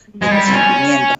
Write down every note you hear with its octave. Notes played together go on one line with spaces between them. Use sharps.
G#3
G3
C4
C#4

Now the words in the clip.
de tus sentimientos,